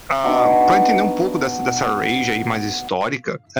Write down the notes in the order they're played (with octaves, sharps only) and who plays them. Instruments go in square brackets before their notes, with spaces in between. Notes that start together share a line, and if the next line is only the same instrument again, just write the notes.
[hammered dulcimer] B3 D4 D#4 F#4